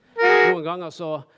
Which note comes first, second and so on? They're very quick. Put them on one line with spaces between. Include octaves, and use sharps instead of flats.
A#4 F#4 G#4